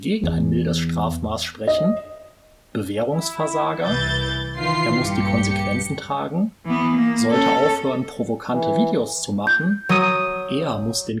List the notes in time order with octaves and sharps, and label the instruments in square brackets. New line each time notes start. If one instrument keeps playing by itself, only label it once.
[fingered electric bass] E2
[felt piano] D#5
[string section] E4
C2 E3 G6 A6
D#3 E3 F4 C7
A#1 G2 G4 C#7
[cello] E3 B3
A#3
C#4 A4
[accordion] E3
[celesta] G6
[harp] F#3 D#6 D#7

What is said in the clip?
gegen ein mildes Strafmaß sprechen, Bewährungsversager, er muss die Konsequenzen tragen, sollte aufhören, provokante Videos zu machen. Er muss den